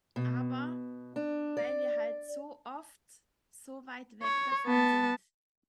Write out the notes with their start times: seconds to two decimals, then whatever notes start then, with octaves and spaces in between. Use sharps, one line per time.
0.16 B2
1.16 D4
1.57 D5
4.22 C#5
4.67 B3 A5